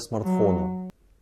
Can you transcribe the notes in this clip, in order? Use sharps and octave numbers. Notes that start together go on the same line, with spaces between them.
F#3